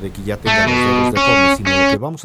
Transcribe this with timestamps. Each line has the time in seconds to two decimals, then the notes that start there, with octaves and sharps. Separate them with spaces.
0.47 A3
0.67 B2
1.17 C#4
1.67 C#4